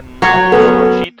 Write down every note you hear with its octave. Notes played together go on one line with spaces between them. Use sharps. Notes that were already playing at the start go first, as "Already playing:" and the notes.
F#3 C#5
B3 C#4 A4